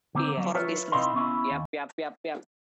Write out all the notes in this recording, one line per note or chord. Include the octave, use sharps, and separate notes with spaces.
D3 A#3 C4
F#3
F4 B4 C#5 E5
C3 D#4 E4 D#5 F5 C6
B3 C#4 E4
D#2